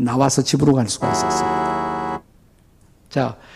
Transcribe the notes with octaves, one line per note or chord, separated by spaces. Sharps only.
D#2 F#3 E4 F#4 G#4 E5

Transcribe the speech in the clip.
나와서 집으로 갈 수가 있었습니다. 자,